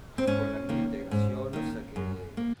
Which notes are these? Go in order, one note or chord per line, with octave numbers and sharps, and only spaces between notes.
C4
G#2 C#4
D#3 A#3
G#2
D#3 A#3
F#2
A#3